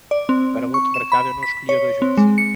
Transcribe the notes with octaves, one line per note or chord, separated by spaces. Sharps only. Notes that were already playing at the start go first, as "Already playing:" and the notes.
D5
C4
C#6
E7
B5
B6
C#5
C4
G#3
C#7